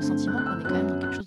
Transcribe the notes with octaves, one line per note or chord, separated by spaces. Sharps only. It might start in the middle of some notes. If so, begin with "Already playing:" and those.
Already playing: G2 D3 A3 C4 G6
F#6
F#6
E6
F#2 F#3 B3 F#6
F#6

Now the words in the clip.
sentiment qu'on est quand même dans quelque chose